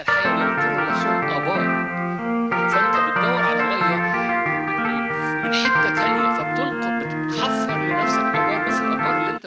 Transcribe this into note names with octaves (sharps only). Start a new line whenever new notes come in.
A#4 D5
F3 A3 C4 A4 C5
G4 A#4
D3 F4 A4
G4 A#4
F3 A3 C4
F4 A4
D3 G4
G4
F3 A3 C4
G4
F3
A#3
F3 G4 A#4
A4 C5
A#3
C5 D#5
F3 A#4 D5
A#4 D5
A#3
A4 C5
F3 F4 A4
G4
F4 A4
A#3 G4
F4
D#3 G4
G4
A#3
A4
G4
D#3 G4 A#4
A#3
C5
D#3 G4 A#4
F4 A4
A#3
F4 A4
D#3 F4
A#3
D#3
A3 C4
D#3 G4
F4
A3 C4
G4
D#3 F4 A4
G4
F4
A3 C4
G4
D#3 F4 A4